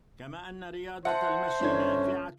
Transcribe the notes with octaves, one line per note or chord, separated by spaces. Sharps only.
C5 E5 F#5 A5 C6
G1 C#4 D4 G#6